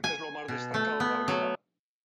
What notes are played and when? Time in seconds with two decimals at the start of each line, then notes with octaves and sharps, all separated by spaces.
0.04 G#5
0.48 B2
0.74 A3
1.00 B3
1.28 F#3